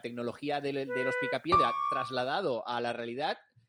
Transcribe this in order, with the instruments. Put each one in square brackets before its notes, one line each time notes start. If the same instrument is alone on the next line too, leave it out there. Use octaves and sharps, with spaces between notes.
[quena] B4
[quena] C#6 [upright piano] D6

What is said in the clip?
tecnología de, los picapiedra trasladado a la realidad,